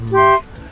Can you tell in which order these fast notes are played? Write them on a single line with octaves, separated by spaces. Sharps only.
G4 C6 E5